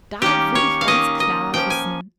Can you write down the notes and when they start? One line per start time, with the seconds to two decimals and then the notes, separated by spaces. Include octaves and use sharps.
0.22 D#3 A#3 C#4 G4
0.55 C#5
0.81 F5
0.88 D#3 A#3 C#4 D#5
1.20 D#5
1.54 F3 A#3 C#4 G5
1.70 G#5